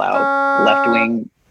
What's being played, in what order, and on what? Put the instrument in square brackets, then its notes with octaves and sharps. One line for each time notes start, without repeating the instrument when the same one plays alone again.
[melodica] C#4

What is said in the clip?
out left wing